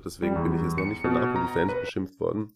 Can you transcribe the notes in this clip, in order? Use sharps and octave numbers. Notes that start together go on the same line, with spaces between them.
G3
E2
C#7
B2
A#5
B4